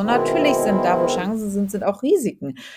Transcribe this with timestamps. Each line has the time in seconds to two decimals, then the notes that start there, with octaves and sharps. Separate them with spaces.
0.02 B2 D#3 G#3 C4 E4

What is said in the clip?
Und natürlich sind da, wo Chancen sind, sind auch Risiken.